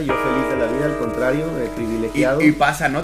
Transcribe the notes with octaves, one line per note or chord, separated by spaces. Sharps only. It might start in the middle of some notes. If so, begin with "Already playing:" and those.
D#4 E4 G#4 A#4 D5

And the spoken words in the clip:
Yo feliz de la vida, al contrario, eh, privilegiado. y pasa, ¿no?